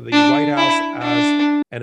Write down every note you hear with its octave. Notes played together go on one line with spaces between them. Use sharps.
D4
E4
D4